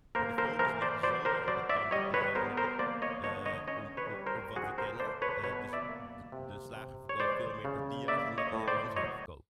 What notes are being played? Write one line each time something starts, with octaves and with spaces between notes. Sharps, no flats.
A#3 A#4 C5
A#4 C5
E3 A#4 C5
C5 D5
F#3 C5 D5
A#4 C5
F#3 C5 D5
D5 E5
G3 C#5 D#5
B4 C#5
B3 A#4 C5
A#4 C5
A#3 C5 D5
C#5 D#5
D3 C#5 D#5
C#5 D#5
C#4 C#5 D#5
B4 C#5
G3
A#4 C5
C4 F#4 G#4
A#4 C5
A3 C5 D5
B4 C#5
B2 B4 C#5
D5 E5
A#3
C3
C3
C#5
G#3 C5 D5
C#3
A#3 D5 E5
C#5 D#5
A2
C5 D5
F#3 C#5 D#5